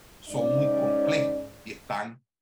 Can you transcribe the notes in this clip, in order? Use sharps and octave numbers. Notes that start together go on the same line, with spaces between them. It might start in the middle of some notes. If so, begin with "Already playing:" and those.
G#2 C#4 D5